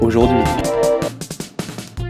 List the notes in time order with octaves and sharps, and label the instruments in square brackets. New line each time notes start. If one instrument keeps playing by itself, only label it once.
[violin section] G4 C5 F5 A5
C4 E4 A#4 D5